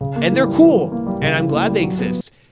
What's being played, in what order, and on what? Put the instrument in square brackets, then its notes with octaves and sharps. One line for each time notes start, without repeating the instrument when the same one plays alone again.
[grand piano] C#3
A#3
E3
G3
E3
E3
A#3
G3
C#3
E3
A#3
G3
F#3
B3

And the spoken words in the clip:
and they're cool and I'm glad they exist.